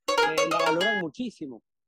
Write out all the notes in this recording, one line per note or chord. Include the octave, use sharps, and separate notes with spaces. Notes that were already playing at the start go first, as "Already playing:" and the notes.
C#5
A#4
G#4
C#5
D#5
C#5
A#4
G#4